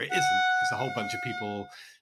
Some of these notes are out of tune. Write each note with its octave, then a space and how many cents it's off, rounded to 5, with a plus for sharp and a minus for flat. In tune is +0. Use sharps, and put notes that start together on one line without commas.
F#5 +0
F#5 -45